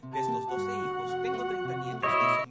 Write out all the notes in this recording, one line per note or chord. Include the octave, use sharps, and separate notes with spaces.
G4 A5
F#4 F#5
E4 C#5 D#5 E6